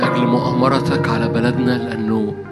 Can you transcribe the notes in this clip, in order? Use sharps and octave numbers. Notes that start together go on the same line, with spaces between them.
C#3 E3 F3 G#3 D4 B4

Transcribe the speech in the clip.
أجل مؤامرتك على بلدنا لأنه